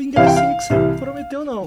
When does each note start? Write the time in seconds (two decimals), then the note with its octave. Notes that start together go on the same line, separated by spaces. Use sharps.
0.16 C2 C3 E3 F5
0.27 G5
0.36 F5
0.70 C2 C3 E3